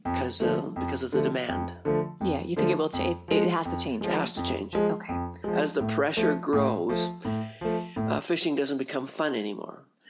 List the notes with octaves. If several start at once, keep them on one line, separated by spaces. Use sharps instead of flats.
F2
D3 F3 A3
F2
D3 F3 A3
F2
D3 F3 A3
F2
D3 F3 A3
F2
F3 G#3
F2
F3 G#3
F2
F3 G#3
F2
F3 G#3
A2
F3 A3
A2
F3 A3
A2
F3 A3
A2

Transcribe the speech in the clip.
because uh, because of the demand. Yeah, you think it will change? It, it has to change, right? It has to change. Okay. As the pressure grows, uh, fishing doesn't become fun anymore.